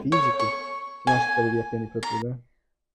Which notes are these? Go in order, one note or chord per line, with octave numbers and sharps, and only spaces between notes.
C#5
C#6
G#5
A#5